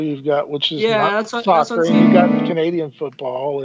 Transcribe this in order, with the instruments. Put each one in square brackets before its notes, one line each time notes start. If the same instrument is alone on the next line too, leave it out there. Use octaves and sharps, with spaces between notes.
[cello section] D#3 A3 B3 D4